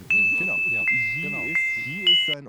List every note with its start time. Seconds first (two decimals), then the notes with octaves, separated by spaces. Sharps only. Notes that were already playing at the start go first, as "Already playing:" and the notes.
0.10 E7
0.88 C7
1.55 C7
2.07 F#7